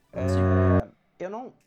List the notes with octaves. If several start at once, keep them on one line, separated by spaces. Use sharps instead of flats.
F#2